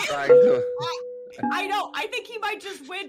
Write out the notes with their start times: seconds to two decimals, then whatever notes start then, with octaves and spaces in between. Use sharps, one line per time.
0.29 B4
1.43 D4